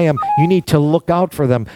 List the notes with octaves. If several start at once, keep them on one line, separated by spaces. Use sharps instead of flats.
D#6
G5
G#5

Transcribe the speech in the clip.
am. You need to look out for them.